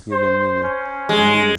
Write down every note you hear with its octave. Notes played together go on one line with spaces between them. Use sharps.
C5
C#4
G#3